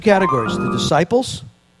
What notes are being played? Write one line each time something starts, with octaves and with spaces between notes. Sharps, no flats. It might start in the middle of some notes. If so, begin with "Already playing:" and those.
A#5
C6
D6
D#6
G2 F3 A#3 F6
D#6
D6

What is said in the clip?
categories: the disciples,